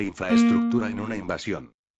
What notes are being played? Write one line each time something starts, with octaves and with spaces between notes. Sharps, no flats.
A#3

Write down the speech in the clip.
infraestructura en una invasión.